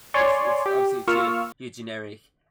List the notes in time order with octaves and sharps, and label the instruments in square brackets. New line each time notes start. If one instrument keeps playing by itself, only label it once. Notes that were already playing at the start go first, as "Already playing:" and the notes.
[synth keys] C#5 D5 G#5 C6
G4
A#3 F4 C#6 E6 F6